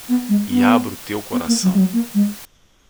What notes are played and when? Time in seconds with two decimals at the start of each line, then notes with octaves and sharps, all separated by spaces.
0.09 B3
0.29 G#3
0.50 B3
1.33 B3
1.47 A#3
1.63 F#3
1.74 G#3
1.78 F#3
1.93 A#3
2.14 G#3